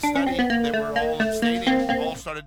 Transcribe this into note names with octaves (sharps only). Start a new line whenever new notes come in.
D4
C#4
C4
B3
A#3
A3
A#3
A3
A#3
A#3 C4
A#3 C4